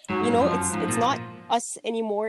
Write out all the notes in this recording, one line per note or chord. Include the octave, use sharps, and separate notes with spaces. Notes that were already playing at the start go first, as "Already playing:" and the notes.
G#2 F#3
G#2
F#2
F3
F#2
G#2 F3
A#2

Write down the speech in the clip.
you know, it's it's not us anymore.